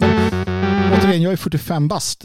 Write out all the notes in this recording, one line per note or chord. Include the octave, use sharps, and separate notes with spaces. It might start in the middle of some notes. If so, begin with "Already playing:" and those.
F#2 A3
F#2
F#2
F#2
G3
F#2
G3 A3